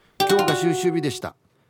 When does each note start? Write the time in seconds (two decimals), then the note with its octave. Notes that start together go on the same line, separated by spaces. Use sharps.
0.20 G4
0.29 F#4
0.39 F4
0.48 F#4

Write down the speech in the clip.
今日が収集日でした。